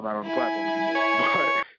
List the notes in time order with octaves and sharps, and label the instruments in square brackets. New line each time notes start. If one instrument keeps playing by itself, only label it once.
[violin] E4 G#5
[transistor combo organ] C#5